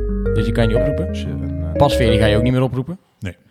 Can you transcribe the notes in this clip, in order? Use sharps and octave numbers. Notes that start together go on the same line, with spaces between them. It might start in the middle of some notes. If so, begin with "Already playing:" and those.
Already playing: G1 A#3 G#4
G3
G2 A#4
A#3 A#4
G1 A#4
C#4 D#5
E2
G#3
C#3
C#4
E2
D#4 C#5
C#2 C#5
G#3 B4
C#3 D#5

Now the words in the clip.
Dus die kan je niet oproepen. Ja, ze- en, eh, Pasveer die ga je ook niet meer oproepen.